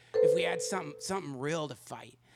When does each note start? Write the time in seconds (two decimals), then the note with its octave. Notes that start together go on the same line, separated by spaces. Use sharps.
0.14 A4 B4 C5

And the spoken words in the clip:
if we had something something real to fight.